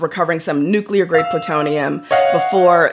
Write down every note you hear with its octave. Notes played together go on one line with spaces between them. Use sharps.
F5 E6
C#5 D#5 F5 F#5